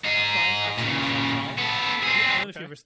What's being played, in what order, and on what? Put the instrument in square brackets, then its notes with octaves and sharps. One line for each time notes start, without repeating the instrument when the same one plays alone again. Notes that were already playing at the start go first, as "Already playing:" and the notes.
[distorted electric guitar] D#4 G#4
A#2 C#3
B3 A4
C4 G#4